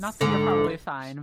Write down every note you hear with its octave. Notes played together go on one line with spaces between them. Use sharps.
G#2 D3